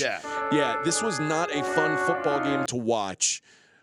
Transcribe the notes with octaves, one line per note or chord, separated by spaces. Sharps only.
D4 A4
C#4
D4
D4 G#4
C#4 F#4
D4
C#4
D4
D4 F4
D#4
C#4